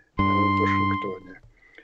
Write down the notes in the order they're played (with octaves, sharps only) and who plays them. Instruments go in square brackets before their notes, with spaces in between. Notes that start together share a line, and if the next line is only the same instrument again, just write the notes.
[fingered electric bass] G2 [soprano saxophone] C6